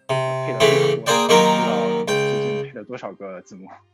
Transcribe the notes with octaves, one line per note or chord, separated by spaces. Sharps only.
C3
C#3 E3 A3 C4 G4
A#3 G#4 C5 D5 G5
D#3 F#3 A#3 C4 G4 A#4
C#2 G5